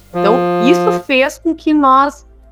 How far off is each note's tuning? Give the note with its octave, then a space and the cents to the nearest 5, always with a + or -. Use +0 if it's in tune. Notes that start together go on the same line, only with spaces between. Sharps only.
F3 +10